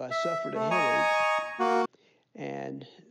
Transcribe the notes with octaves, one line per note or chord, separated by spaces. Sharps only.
E5
A3
D#5 G#5 A#5 C#6
A#3 F#4